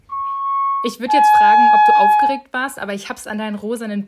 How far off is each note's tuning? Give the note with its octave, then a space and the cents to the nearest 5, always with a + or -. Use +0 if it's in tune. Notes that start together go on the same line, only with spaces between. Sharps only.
C#6 -15
G#5 +30